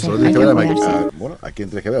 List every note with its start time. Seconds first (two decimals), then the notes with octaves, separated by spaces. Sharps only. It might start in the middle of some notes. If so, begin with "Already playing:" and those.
0.17 D#4
0.42 D4
0.69 G#4
0.92 D4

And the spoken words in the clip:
Solo hay que que ver a cuidarse. A- bueno, ¿a quién tienes que ver?